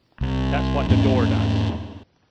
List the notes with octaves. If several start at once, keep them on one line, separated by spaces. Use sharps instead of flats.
C2
E2 G#2 A3 C#4